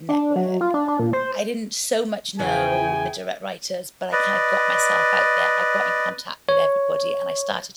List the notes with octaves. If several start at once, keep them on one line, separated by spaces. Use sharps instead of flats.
D4
F#3
F4
D4
D4
A#2
C5
E2 C#3 E3 G#4 G5 G#5
B4 D5 D#5
C#5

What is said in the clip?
network. I didn't so much know the direct writers, but I kind of got myself out there. I got in contact with everybody, and I started